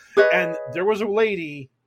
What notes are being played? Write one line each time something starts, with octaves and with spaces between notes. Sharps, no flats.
G#4 B4 C#5 D#5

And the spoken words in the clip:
And there was a lady